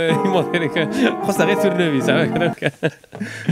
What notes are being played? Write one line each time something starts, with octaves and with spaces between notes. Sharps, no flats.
D3 G3 A#3 G#4
F#4
F4
D#3 G#3
E4
F4
F#4
G4
D3 G3 A#3 G#4
A#4
D#5
C3 F3 A3
F5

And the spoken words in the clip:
يموت لك خصها غير عرفت هذاك